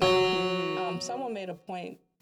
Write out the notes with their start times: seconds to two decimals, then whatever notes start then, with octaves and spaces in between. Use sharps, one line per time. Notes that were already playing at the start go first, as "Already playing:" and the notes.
0.02 F#3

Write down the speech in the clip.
that." Um, someone made a point